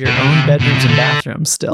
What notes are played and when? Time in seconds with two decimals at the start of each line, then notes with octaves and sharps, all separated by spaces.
0.05 B2
0.15 C3
0.29 C3
0.59 B2
0.74 C3
0.88 D3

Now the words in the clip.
your own bedrooms and bathrooms still.